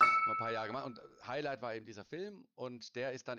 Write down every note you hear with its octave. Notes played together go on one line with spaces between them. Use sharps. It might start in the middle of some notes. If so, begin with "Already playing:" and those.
E6 C#7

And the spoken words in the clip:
Haben ein paar Jahre gemacht und Highlight war eben dieser Film und der ist dann